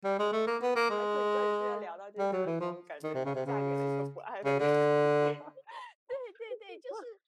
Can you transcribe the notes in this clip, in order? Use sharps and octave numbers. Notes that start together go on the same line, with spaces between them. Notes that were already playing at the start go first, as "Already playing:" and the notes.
G3
G#3
A3
A#3
B3
A#3
G#3
G3
F#3
E3
F3
D#3
C3
C#3
C3
C#3
C#3
D3